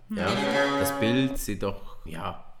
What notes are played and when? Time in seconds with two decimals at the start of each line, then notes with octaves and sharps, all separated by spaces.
0.18 G#2
0.27 G3
0.35 C#3
0.44 B2
0.52 C#3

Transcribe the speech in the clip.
Ja? Das Bild sieht doch ja